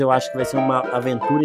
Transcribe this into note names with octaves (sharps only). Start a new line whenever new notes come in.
C5 D5 E5
F#4 A#4 D#5 E5
D#4 C#5 E5 G5
G4 A#4 B4 E5
G#4 G5
A4 C5 A5 B5